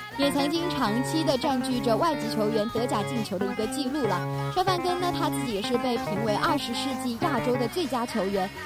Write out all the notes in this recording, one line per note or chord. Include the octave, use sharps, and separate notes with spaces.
F3 F4
F3 F4
D3 D4
C#3 C#4
B3
C4
C4
C#3 C#4
D3 D4
C#3 C#4
B3
C4
C#3 C#4
C#3 C#4
C4
C4
C#3 C#4
C4
C4
B3
C4
D#3 D#4
C#3 C#4
C#3 C#4
D3 D4
C#3 C#4
C4
C#3 C#4
D3 D4
C#3 C#4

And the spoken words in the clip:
也曾经长期的占据着外籍球员德甲进球的一个记录了。车范根呢，他自己也是被评为二十世纪亚洲的最佳球员。